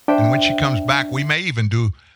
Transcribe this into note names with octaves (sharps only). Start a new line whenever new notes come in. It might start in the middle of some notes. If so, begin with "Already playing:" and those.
D4 C5 E5 G5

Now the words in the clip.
And when she comes back, we may even do